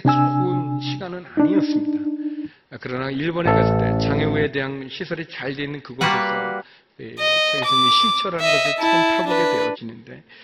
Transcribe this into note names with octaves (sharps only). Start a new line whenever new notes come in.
C3 D4 G#5 E6
D4 D#4
A1 A4
G3 A#3 F4 F#4 B4 F#5
D#5
D6
D#5 E5
E4 A5
D4 B4